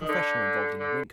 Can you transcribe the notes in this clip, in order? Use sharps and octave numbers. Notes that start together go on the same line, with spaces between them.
D#3
D3
D3